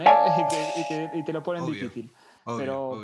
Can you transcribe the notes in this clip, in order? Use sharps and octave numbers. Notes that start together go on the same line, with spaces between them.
C#5 D5 E5 F5 G#5 A5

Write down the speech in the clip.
¿eh? y, te, lo ponen difícil pero,